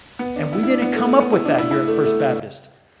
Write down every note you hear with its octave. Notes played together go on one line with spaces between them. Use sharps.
B3
D4
E4
E4
D4
B3
A3
A3
B3
E4
D4
E4
E4
A3
A3